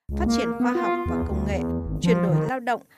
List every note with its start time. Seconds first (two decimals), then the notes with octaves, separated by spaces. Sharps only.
0.09 C#2
0.26 A#3
0.60 B3
0.75 F4
1.06 E2
1.27 D2
1.51 E2
1.86 G#1
2.04 F3
2.29 D#3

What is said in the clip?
phát triển khoa học và công nghệ, chuyển đổi lao động,